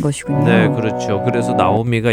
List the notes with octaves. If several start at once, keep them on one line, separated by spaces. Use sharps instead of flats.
B2 F#3 B3 D4 B4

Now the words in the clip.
것이군요. 네, 그렇죠. 그래서 나오미가